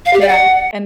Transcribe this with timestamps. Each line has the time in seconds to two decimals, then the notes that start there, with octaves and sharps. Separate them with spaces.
0.06 F5
0.13 G4
0.21 D5
0.29 F#5